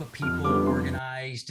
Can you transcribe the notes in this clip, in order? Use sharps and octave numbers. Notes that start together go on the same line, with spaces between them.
F2 F6
D3 G3 B3 D4 D6
F2 C6